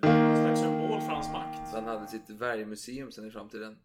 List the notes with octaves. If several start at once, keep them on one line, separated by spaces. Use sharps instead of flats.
D#3 A#3